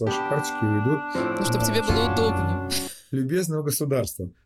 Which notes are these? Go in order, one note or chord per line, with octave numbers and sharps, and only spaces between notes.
B3 D4 G4 B4
A2 F3 C4
F#2 F#3 C#4 F4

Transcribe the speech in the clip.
вашей карточки и уйдут. Ну, чтобы тебе было удобнее. Любезного государства.